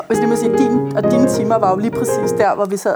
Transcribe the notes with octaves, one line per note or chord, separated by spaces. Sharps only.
D#3 G#4
A#4
G3 A#3
G#4
C#3
F3 G#3 C4 D#5
C#5
C5
C3 A#4
D#3 G3
C3 A#4
G#4 C5
F3 C4 A#4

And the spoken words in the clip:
hvis må sige, din, og dine timer var jo lige præcis der, hvor vi sad